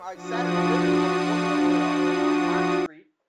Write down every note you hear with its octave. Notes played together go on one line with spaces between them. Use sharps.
F3 D4 F#4 D#6